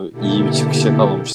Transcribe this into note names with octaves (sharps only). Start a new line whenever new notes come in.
B2 D3 A#3 E4 G4 A4